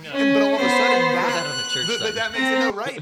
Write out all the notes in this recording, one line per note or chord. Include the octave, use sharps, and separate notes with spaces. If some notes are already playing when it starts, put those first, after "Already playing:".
C#4
B3 C5
F#6
C4 A#5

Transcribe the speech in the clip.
No. And but all of a sudden that that on a church But, but that makes it no right.